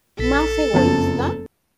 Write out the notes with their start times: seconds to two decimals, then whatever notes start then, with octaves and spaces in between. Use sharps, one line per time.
0.19 A#1 A4 B6
0.74 F#1 F2 F3 B3 C#4 A5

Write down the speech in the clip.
más egoísta